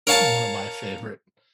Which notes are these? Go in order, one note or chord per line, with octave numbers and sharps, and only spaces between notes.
A#4 C#5 F5 G#5 A5